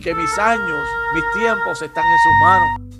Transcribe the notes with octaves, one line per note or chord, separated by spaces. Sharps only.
A4
A#4
A#5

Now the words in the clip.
que mis años, mis tiempos están en sus manos.